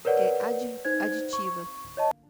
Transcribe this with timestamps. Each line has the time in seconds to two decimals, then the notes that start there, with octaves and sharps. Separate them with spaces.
0.05 A#4 B4 C#5 D5 F#5
0.85 D#4 C5 G#6
1.33 C#6
1.97 C#5 D#5 A5